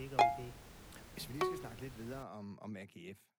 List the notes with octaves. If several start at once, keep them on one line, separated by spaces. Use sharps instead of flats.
F5 G#5
F#4